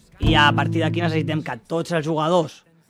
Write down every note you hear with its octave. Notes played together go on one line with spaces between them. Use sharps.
A2 E3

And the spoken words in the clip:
I a partir d'aquí necessitem que tots els jugadors